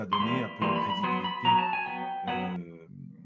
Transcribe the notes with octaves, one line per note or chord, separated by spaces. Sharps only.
C6
E3 G3 A#3 B5
E3 G3 A#3 C6
B5
B5
F#3 B3 C6
B5
F#3 B3 A#5
A5
G#5
F#3 B3 G5
F#3 B3 F#5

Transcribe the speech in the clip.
a donné un peu une crédibilité euh,